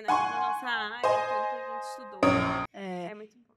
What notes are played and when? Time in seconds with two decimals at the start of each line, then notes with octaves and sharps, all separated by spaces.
0.08 F#5 G#5 C6 C#6
1.04 C5 D#5 G#5
2.23 A#1 F#2 C#5 D#6 D7